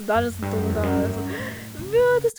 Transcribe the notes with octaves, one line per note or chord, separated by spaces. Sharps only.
F#2
F#2
G2
F#2
E2
F#2
G2
A2
C#3
C#3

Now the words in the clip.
und alles und dumm und da. Und so, würdest